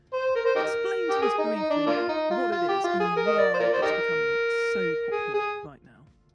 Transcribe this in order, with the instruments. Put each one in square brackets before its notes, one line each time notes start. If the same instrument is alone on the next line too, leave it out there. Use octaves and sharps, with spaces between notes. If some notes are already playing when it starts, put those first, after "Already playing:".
[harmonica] C5
A#4
C5
D#4 G4 A#4
G4
G#4
D#4
D#4
D4
A#3 D4 F4
D#4
F4
F4
G4
F4
G#4
A#4
D#5
D5
C5
F4 A#4 D5
C5
D#4 G4 A#4
G#4
G#4